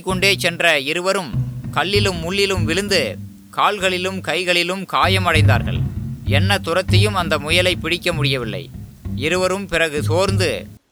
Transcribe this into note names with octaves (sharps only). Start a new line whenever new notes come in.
B2
B2
A#2
A2
E2
A2
G2
G2
G2
G#2
A2
A#2
C3
C3
B2
A2
G2
G#2
G2
G2
A2
C3
B2
G#2
G2
G#2
G#2
G#2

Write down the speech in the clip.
கொண்டே சென்ற இருவரும் கல்லிலும் முள்ளிலும் விழுந்து கால்களிலும் கைகளிலும் காயமடைந்தார்கள். என்ன துரத்தியும் அந்த முயலை பிடிக்க முடியவில்லை. இருவரும் பிறகு சோர்ந்து